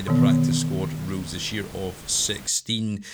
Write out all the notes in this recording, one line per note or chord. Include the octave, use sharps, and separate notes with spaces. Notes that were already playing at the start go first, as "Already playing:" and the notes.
B2 D#3 E3 B3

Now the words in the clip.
the practice squad rules this year of 16.